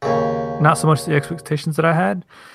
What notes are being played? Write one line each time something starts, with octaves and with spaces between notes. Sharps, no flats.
D#2 C#3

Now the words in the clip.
not so much the expectations that I had.